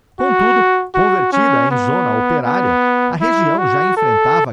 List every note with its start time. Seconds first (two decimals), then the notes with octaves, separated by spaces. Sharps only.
0.19 F#4
0.95 F#4
1.33 C#4
1.71 B3
2.46 B3
3.21 E4
3.58 F#4
3.97 A4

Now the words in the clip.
Contudo, convertida em zona operária, a região já enfrentava